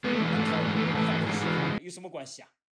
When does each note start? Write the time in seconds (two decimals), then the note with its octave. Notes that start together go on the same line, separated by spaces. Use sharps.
0.04 G#3 B3
0.15 A3
0.20 E3 G#3
0.34 G#2 A3
0.50 E3
0.65 G#2 G#3
0.76 A3
0.81 E3
0.86 A#3
0.95 E3 A3
1.11 G#2
1.26 E3 G#3
1.41 E3
1.57 C#3